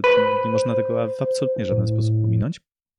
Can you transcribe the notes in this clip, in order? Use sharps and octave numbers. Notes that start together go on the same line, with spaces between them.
B4 C5
A2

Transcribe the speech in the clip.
nie można tego w absolutnie żaden sposób pominąć.